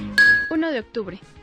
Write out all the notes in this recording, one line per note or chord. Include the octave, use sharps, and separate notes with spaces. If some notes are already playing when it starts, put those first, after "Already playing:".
G#6